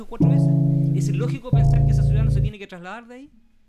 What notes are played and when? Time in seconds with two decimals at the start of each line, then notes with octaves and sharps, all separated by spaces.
0.20 C#3 E3 C#4
1.52 A1 C#3